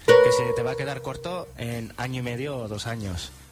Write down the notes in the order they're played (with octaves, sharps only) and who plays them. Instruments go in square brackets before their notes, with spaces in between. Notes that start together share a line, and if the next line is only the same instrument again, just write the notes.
[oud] A#4 B4 C#5